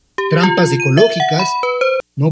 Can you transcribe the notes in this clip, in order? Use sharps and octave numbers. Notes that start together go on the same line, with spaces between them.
G4
F4
D#7
E5
F#5
B5
B4
C5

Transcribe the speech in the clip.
trampas ecológicas, ¿no?